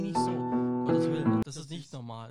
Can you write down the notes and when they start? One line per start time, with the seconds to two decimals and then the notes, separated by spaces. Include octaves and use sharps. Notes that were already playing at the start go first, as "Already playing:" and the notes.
Already playing: E3
0.15 B2 A5
0.52 B2
0.89 E3
1.25 A2